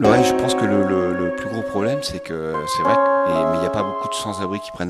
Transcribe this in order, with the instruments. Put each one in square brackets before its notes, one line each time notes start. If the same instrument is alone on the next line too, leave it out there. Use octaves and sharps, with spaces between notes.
[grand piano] C4 D#4 [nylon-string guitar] F#4 [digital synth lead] C#5
[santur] C5
C#4
G#4 E5
C6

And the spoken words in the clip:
ouais, je pense que le, le- le plus gros problème, c'est que c'est vrai, et, mais il n'y a pas beaucoup de sans-abri qui prennent